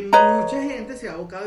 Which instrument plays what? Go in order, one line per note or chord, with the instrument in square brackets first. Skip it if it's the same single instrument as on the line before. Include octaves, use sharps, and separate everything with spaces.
[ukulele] B4 C#5 D#5 A#5